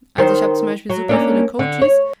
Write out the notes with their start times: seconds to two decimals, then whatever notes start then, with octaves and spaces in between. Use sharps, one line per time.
0.18 D#3 C5
0.90 F#3
1.09 A#3 C#4 D4
1.59 D3
1.82 C#5